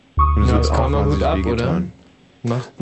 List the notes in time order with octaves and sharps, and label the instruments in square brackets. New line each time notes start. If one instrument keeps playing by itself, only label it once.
[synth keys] D2 C#6 D#6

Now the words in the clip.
Und Ja, hat das auch kann man gut ab, oder? wehgetan. Macht,